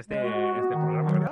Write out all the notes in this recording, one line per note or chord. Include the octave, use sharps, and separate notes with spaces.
G#3
F#4
F#4
B3
D#3
D#3
F#3